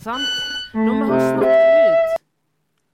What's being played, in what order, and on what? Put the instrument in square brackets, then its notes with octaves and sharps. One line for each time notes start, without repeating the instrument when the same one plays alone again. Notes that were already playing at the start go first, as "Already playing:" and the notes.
[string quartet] F#6
A3
C3
E5